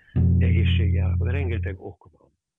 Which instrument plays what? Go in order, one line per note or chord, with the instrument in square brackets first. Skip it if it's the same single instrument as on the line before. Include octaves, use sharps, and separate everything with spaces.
[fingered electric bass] F2 B2